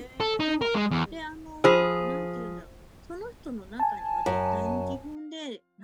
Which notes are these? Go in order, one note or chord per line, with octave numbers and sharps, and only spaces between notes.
A4
D#4
A#4
G#3
E2
F3 F4 G#4 C5 E6
G#5 A5
F#2